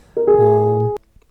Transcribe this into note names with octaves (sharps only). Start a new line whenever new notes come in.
A#4
G#4